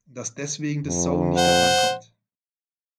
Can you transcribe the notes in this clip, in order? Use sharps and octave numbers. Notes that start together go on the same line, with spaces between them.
F2
C5 F#5